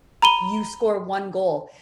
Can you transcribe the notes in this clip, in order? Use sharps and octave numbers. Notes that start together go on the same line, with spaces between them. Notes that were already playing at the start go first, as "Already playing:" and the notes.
A#5 B5 D#7 G7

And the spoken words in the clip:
you score one goal.